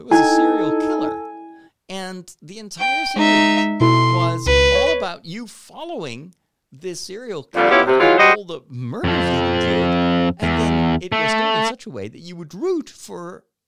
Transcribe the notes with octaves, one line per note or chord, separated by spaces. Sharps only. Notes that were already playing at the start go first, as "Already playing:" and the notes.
D#4 E4 A4 G#5
G5
G#3 D#4 E5
B2 E4 A4 C6
C#2 B4
C#5
F2 A#2 D3 G3
B3 C#4 E4 F4 G4
C3
E3 F#3 G#3 F4
G3 F#4 C5 D#5
F2 F3
E2
A3